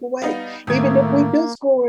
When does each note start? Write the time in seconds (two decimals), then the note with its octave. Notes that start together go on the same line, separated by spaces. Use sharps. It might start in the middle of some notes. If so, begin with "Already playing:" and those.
0.22 G3 B3 D#4 F5
0.67 F2 A2 D#3 A3 A#3 D#6 G#6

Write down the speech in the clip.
of way even if we do screw